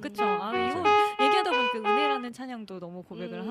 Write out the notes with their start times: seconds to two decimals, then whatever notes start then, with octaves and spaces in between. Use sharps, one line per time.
0.18 G#4
0.52 F#4
0.85 G#4
1.19 G#4
1.51 B4
1.85 G#4